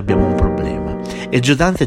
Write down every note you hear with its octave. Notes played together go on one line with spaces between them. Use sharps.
B2 F#3 A#3 D#4 G4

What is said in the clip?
abbiamo un problema. E Giodante